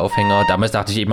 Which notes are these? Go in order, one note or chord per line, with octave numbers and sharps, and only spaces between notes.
A#5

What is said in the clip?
Aufhänger. Damals dachte ich eben